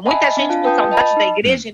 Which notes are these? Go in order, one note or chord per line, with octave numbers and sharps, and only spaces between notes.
D#5 E5 F#5 G#5 A5 B5
C4 D4
F4 F5 A5
B4 G5 A5 D#6 G6
D#5 A5 B5
D#4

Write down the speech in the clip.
Muita gente com saudade da igreja, uhum.